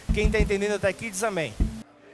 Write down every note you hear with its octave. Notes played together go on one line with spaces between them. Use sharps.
A3
G#3
G3
A3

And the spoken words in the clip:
Quem está entendendo até aqui diz amém.